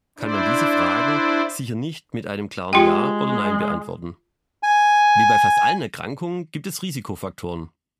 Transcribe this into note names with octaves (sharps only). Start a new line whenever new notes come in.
D4 E4 C5 D5
G#3 F4 G4 G5
G#5